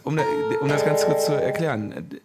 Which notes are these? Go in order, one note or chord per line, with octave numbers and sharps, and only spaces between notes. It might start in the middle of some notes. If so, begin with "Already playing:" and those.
A4 A#4
G3 G#3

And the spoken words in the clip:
Um, um das ganz kurz zu erklären,